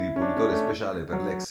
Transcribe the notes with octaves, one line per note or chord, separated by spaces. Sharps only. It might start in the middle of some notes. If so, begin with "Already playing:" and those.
Already playing: E4
C#4
D4
C#4
A3
F#3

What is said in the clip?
ripolitore speciale per l'ex